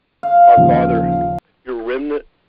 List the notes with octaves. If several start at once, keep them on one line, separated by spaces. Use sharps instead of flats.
F5
D#2 C#3 F3